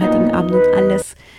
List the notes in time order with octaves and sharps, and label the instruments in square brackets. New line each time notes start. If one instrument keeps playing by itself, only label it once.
[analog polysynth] A#2 A#3 B3 [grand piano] D#4
[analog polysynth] E2
[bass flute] B4